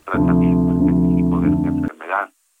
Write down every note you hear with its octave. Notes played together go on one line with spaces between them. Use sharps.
D2 C3 F3
D2 C3 F3
F2 D3 A3